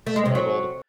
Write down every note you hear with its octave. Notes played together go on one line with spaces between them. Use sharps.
A3
G#3
C3
F#3